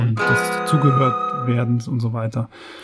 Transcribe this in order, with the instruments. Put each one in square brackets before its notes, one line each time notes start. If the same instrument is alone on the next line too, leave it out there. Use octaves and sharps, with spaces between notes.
[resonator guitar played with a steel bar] F3 G#3 B3 [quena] D#6